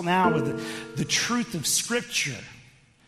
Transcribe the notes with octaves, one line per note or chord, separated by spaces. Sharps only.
A#3 E4 A4 F6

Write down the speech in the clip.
now, with the, the truth of Scripture